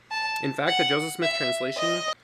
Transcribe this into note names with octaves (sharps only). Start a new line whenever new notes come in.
A5
F#5
E5
D#5